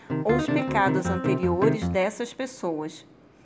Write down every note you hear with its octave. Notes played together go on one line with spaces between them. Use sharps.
C3 D#3
D2 F4
D#4
C3 D#3 D4
C4
D2
C3 D#3
F2 C4
C3 D#3
F2
C3 D#3
F2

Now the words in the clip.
ou os pecados anteriores dessas pessoas.